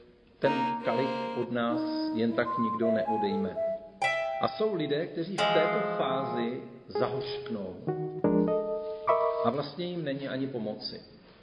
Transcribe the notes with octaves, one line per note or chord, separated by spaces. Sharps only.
A#3 D#4
A#3 C5
D#4
E4
C6
E5
G#5
A4
E5
E5 G5
E3 F3 G#3
G#4
D#3 F#4
F3 G#3 D4 G#4 A#4
A4 D#5
A#4 D#5 E5 B5 C#6 D6